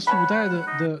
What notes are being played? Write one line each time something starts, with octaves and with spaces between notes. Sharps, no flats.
C#5 F#5 A5 B5
D#4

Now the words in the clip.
свобода е да, да,